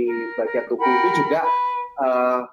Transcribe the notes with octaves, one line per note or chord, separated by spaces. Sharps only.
A#4
A#4
A#4 F#5 G5 B5
B4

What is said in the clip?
bagian tubuh itu juga uh,